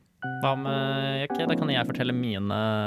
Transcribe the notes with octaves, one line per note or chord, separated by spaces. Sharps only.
C3 F#5 F#6
A3 G4 G#4 C#5
B3 C#4 G4 F#5 G#5
F3 A3 B3 C#4 D#4 F4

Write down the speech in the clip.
Hva med ok, Da kan jeg fortelle mine